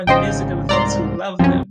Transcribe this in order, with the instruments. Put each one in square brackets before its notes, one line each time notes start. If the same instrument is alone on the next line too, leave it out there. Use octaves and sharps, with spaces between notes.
[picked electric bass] G#1 C#3 [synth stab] C5 D#5 G5
[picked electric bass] C2 G#2 [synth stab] D5 A#5 C6
[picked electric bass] C2 F#2 C4 [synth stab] F3 C#4